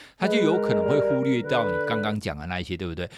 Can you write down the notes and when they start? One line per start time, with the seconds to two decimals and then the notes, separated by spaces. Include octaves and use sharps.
0.22 G#3 B4
0.37 B4
0.52 A#4
0.82 G3
1.42 D3 B4